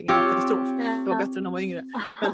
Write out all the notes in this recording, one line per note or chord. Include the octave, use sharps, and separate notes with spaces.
C4 F4 G4 C#5